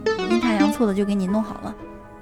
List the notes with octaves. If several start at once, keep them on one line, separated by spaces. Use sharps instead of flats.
A4
F#4
F4
E4
D4